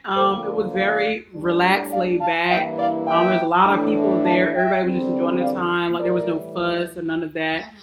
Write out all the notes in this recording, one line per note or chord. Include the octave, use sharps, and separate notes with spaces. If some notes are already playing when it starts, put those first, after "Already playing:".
D3 F3 A#3 A4 C5
A#4 D5
D5 F5
A2 G3 D4
D5 F5
F5 A5
G2 E3 A#3 E4 E5 G5
D5 F5
E5 G5
A2 E3 A3 D4
F5 A5
E5 G5
E2 D3 G3 C4
D5 F5
A2 E3 G3 A#4 D5